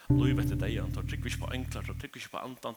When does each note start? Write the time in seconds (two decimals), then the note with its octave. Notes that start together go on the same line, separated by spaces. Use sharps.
0.10 D#1 C3 D4